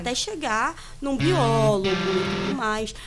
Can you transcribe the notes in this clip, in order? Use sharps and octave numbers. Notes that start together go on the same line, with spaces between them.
C#3
F3 G3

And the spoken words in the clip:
Até chegar num biólogo e tudo mais.